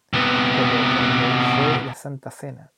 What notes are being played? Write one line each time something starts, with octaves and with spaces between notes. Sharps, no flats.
C3 B3